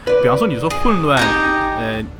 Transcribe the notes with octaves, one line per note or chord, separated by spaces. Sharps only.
B4 D5
G#4
D#4 G4 G#5 A#5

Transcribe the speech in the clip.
比方说你说混乱，呃，